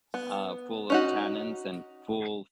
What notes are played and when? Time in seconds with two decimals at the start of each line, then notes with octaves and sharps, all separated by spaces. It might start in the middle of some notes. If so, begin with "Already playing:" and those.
0.14 B3
0.90 C#4 D#4 F#4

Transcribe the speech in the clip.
uh, full of tannins and full,